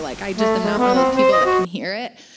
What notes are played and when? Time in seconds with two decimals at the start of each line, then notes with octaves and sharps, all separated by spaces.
0.38 A3
0.64 G#3
0.78 B3
0.95 C4
1.16 C5
1.32 D#5
1.46 F#4